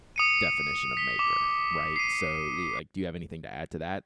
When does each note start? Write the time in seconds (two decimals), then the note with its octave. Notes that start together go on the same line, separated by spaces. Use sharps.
0.16 D#6 C#7 D#7
0.97 B6 G7
1.19 D6
1.96 C7 D#7